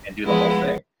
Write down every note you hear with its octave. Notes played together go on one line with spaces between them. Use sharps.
F3 G#3 B3 E4